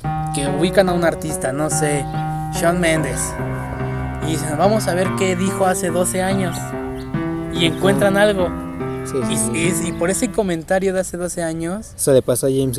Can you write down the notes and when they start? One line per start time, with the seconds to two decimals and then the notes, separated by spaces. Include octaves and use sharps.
0.04 D#3
0.47 F#3
0.87 F#3
1.29 F#3
1.71 D#3
2.14 D#3
2.55 F#3
2.96 G#1
3.39 C2
3.79 C2
4.22 C2
4.64 C2
5.05 A#2
5.47 G3
5.89 A#2
6.30 C2
6.73 C3
7.14 E3
7.55 C3
7.98 E3
8.39 F2
8.80 C3
9.22 A3
9.64 E3